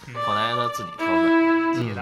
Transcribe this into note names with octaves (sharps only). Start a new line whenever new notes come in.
D5
E4